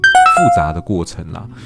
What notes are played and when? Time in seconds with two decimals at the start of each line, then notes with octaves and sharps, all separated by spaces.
0.04 G6
0.15 F#5
0.26 E6
0.37 F5